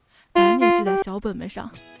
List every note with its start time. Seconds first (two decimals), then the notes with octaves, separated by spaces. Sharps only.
0.36 F4
0.61 F4
0.87 G4